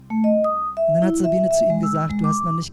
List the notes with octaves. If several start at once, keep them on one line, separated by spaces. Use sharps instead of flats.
A3
D#5
D#6
E5
E4
E5
E5
G#3
E6
G#3
D6